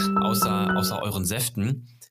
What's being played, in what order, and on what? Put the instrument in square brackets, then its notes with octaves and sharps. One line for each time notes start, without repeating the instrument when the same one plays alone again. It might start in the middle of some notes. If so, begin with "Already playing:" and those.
Already playing: [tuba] G3 [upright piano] E6
[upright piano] E6
[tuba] F#3 [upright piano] E6
[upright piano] F#6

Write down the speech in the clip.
außer, außer euren Säften